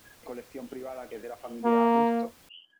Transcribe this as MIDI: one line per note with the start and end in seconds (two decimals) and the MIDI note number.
1.64 2.23 58